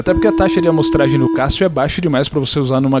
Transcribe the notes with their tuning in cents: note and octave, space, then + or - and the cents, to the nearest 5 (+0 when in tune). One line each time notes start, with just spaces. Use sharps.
E4 -10